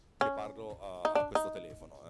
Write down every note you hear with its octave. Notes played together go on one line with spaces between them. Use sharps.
C#4
D#4
D4
D#4